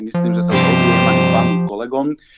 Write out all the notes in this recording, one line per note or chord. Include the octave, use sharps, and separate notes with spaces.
F3
G2 C3 G4 C5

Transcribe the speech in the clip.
myslím, že sa zhodujem aj s pánom kolegom,